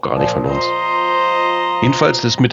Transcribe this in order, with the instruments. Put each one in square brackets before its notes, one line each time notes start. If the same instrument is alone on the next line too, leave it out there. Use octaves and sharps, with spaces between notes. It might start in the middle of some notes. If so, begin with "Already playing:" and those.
[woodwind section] A#2 F3
[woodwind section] F3 F4 A#5 [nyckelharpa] C5 D#5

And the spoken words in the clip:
gar nicht von uns. Jedenfalls, das mit